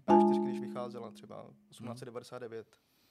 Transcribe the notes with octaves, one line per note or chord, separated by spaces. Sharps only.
G#3 D4 F4 G#5 A5